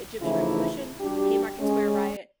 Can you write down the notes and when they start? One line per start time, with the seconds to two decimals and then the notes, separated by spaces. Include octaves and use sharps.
0.22 C#3 E3 F3 A3 D#4 E4
1.01 G3 D4 F#4 G4
1.60 G#3 C#4